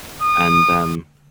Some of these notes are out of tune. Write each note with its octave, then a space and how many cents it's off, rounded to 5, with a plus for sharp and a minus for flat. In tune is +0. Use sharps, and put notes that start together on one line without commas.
D#6 -30